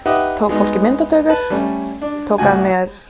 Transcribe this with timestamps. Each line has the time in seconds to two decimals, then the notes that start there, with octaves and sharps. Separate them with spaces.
0.06 D#4 G4 B4 E5 F#5 D#6
0.48 F#3 G#3 B3 D#4
1.29 B4 A5
1.50 G3 A3 C#4
2.02 D4
2.38 C2 A2 F#4 G#5